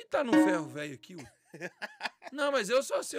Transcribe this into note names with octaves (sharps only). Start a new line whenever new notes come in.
D#4 C#5 F#5 A#5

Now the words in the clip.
E tá num ferro velho aqui, ué. Não, mas eu sou assim.